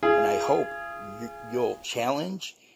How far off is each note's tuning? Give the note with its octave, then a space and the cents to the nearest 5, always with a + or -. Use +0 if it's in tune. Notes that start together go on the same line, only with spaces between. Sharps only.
F4 -35 G#4 +0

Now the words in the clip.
And I hope you'll challenge